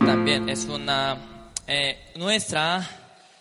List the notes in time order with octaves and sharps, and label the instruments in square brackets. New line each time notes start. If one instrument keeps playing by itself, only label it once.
[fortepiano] A2 F3